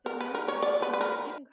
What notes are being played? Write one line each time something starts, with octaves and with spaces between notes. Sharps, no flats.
A#4
B4
A#4
C#5
D5
B4
B4
A#4